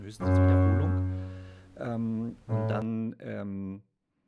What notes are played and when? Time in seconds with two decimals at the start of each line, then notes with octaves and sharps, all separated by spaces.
0.20 F#2
2.48 A2